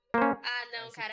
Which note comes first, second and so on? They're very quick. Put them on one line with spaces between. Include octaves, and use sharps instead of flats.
A#3 C5 C#4